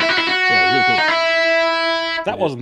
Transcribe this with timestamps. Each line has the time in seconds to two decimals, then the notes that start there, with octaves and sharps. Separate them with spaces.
0.01 E4
0.09 F#4
0.18 E4
0.27 F#4
0.98 D#4
1.08 E4